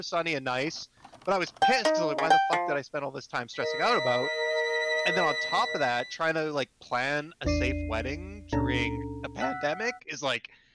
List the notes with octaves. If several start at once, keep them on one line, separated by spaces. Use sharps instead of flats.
G5
D#4
C#3
G5
F3
A#4 D#5 B6
A1 E2 D4 D5 C7 D#7
C#2 A#2 C#4 D4 A4 A#5
F#5 E6 F#6 B6